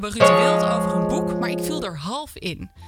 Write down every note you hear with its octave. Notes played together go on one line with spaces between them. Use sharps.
F3 G#3 C#5